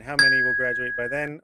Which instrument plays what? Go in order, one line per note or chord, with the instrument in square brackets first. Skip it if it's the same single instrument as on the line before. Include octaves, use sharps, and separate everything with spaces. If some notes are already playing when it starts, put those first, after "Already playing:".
[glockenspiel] G#6